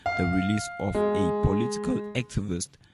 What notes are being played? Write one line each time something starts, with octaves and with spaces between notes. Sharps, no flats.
F5
G#3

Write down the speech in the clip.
the release of a political activist